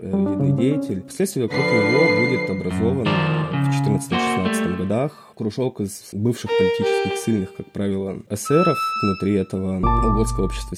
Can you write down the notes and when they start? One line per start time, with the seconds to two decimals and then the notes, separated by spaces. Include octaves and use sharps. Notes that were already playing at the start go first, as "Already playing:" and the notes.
0.13 G3
0.26 D4
0.40 C#3
0.58 C4
0.72 C#4
1.51 D3 F3 B4 C7
2.71 F#2
3.06 D#3 F3 A#4 C5 D5
3.53 C#3
4.12 A#3 F#4 C5
4.45 G3 A3
6.47 A#4
6.83 G4
8.48 E6
9.83 G1 A#2 A5 D6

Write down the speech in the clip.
э, видный деятель. Впоследствии вокруг него будет образован э, в 14-16 годах кружок из бывших политических сильных, как правило, эсеров внутри этого Вологодского общества